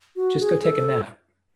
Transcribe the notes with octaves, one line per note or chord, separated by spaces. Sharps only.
F#4
G#4
A4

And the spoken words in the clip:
just go take a nap.